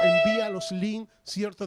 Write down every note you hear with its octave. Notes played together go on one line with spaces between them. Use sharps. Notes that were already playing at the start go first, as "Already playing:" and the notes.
Already playing: E5